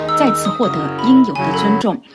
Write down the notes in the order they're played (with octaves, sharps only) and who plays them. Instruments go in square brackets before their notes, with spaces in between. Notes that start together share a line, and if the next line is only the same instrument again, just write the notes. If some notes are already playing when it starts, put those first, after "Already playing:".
Already playing: [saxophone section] D#2 D#3 G#3 D#4
[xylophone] E6
E6
D#6
[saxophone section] F#2 C#3 F#3 C#4 E4 [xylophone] D#6
[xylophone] B5
[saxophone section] F#2 C#3 F#3 C#4 E4 [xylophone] G#5
[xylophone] A4